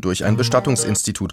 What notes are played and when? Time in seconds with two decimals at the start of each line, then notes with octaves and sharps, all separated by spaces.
0.23 A#2
0.51 G3
0.78 D#3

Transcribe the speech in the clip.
durch ein Bestattungsinstitut